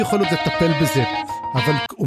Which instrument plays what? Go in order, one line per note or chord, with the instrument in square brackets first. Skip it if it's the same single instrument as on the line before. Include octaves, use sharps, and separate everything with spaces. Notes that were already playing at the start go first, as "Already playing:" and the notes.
Already playing: [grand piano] F#5
F5
[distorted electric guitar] D#4 [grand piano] F#5
[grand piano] F5
D#5
D5
D#5
F#5
G#5
A#5
A#5
[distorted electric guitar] A#3 [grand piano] B5
[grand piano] A#5